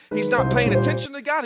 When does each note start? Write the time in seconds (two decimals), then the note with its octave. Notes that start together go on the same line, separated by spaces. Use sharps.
0.11 D#3 G#3 B4
0.38 C2 C5
0.57 C#5
0.66 A#2 G3
0.75 C5